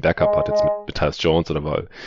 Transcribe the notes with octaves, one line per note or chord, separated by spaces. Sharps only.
G#3
G#3